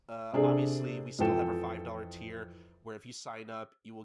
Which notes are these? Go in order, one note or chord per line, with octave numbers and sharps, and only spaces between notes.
C3 D4 G#4 A4
F2 E3 F3 A4 G5 E7